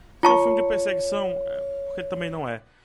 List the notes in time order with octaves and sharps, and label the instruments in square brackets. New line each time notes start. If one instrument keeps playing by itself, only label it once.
[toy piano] F4 A5 C#6 [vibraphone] C#5